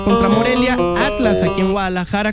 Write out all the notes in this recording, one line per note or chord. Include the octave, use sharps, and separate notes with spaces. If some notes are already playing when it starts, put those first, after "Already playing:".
Already playing: G3
A#3
C#3
B3
F3
G#3
F#2
G3